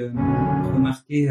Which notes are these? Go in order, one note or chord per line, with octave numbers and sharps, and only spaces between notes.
F#1 B1 F#2 B2 D3 C#4